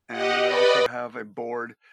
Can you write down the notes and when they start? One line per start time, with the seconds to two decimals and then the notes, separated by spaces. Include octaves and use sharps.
0.10 G4 D#5 F#5
0.44 B4 D5 D#5 B5